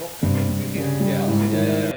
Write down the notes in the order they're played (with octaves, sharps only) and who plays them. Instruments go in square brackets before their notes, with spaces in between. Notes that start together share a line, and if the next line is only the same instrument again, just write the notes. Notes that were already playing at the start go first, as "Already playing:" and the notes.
[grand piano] G2 [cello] C3
[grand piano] G2
[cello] C#3 [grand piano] G3
[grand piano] G3
[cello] G#2 [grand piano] E4
[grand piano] D#3